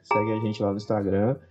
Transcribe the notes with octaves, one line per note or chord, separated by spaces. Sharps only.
G#4 A#5